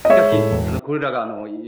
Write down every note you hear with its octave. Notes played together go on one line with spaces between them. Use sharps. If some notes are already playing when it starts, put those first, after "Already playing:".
D#5
G#3 C#5 E5
A2
E1